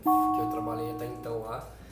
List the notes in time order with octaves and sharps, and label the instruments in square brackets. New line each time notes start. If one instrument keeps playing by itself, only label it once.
[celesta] D#4 F#5 C#6